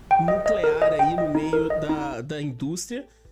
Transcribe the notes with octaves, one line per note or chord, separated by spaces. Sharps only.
G5
D#5
D#5
A#4
D#5
G5
D#5
D#4
A#4
D#5
D#4